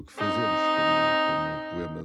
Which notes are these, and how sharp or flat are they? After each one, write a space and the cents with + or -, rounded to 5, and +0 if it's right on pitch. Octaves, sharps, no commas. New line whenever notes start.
C4 +20 D#4 +0